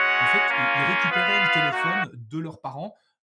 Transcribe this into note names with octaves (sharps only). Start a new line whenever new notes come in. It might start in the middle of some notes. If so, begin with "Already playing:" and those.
Already playing: G#3 C#4 F#4 C#5 F#5
A#3 C#4 F4
B3 F4 B4 F5
A#3 D#4 F#4